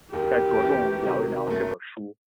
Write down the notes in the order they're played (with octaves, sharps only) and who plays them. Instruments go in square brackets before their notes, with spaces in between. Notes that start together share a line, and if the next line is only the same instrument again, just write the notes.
[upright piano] E1 D#2 D#3 [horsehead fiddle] G4
[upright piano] F#2 E3 A3
C3 D#3 F#3
F#1 F#2 F#3 A3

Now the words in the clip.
再着重聊一聊这本书？